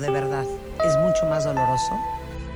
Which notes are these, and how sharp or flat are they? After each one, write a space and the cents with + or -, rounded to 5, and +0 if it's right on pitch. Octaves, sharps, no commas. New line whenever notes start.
G4 +20
D#5 +40
A5 +5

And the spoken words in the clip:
de verdad, es mucho más doloroso